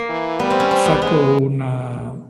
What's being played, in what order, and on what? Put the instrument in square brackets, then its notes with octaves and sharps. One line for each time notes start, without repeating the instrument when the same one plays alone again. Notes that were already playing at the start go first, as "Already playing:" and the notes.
Already playing: [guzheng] A#3
[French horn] E3
[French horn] G3 [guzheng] B3
[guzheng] C4
C#4
C4
B3
[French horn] G#3 [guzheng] B3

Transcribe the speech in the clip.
saco una,